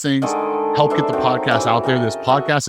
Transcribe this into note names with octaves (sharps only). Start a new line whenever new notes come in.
D3 D#3 G#3 A4
D4 B4 C5 E5
D#3 F#3 C4 G5
C#3 E3
A#4 D#5 G5 A5
F#4 D#5 E5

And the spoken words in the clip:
things help get the podcast out there. This podcast